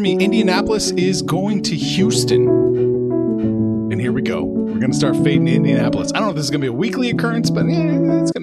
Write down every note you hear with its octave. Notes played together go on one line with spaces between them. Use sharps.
F#3
E4
A3
C#4
F#3
F#3
D3
D3
D3
A3
A3
D3
B2
B2
B2
E4
B2
B2
B2
E4
A3
A2
A2
A2
F#3
A3
F#3
C#4
A3
A3
D3
E4
E3
E3
A3
C#4
D4
D4
D4
D4
E4
E4
F#3
B3
E3
D4
E3
E3
E4
C#4
E4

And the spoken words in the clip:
me, Indianapolis is going to Houston. And here we go. We're going to start fading Indianapolis. I don't know if this is going to be a weekly occurrence, but eh, it's going